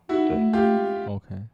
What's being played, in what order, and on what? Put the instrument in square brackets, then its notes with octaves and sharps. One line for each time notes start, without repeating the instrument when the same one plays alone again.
[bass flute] D#4 [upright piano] E4 F#4
[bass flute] A3
[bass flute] A3 [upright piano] F4 G4
[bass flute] G#3